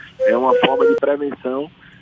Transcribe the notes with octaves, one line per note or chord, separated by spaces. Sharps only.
C5
B4
A#4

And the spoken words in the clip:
É uma forma de prevenção